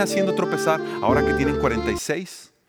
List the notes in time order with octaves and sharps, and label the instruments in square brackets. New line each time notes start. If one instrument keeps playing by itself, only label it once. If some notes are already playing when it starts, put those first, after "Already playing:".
Already playing: [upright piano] D3 A3 E4 G4
[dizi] D5
A4
G4
G4
F4
[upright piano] D2 D3 A3 [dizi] G4
[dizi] A#4
A4
F4